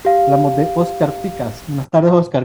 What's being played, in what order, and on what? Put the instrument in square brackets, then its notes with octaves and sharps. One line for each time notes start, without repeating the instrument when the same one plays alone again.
[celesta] G4 F5